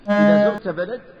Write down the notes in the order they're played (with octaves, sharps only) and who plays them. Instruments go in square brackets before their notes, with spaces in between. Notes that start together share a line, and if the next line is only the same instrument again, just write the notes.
[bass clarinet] G#3